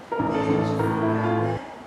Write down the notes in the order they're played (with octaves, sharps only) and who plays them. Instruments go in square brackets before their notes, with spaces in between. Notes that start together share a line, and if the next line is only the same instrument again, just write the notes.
[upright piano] A#4
A1
A4
A1
A4
A2 A#4
E4
A2
F4
E3